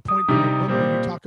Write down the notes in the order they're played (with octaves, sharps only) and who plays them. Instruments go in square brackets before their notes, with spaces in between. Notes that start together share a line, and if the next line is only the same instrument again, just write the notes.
[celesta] D#6
[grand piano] C3 G3 D#4 G4
A#2 G3 C4